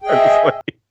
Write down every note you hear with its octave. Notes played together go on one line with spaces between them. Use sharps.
G#4 D#5 E5 G5